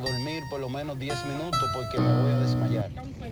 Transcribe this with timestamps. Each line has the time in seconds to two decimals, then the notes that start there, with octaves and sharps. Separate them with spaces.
0.06 A#5
1.10 F4
1.53 E5
1.97 B1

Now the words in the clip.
dormir por lo menos 10 minutos porque me voy a desmayar.